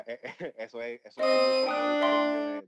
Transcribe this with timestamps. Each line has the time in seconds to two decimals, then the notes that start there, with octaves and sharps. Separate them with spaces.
1.19 C4 D#5 D#6 D#7
1.67 D4 G5 D#6 F#6
2.01 E5 G5 C6